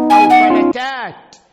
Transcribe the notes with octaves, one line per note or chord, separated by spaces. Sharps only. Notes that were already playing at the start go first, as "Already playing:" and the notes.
Already playing: B3 D#4
G#5
F#5
C#4 F4